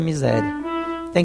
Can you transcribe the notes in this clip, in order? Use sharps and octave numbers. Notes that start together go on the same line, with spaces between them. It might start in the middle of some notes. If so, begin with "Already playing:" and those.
D4
E4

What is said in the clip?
miséria. Tem